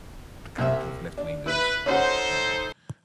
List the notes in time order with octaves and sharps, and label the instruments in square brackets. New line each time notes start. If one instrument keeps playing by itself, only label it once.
[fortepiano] C2 E5
D4
[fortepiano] E4 [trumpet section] B4
[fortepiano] C#4 F#4 [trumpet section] D#4 A4 C5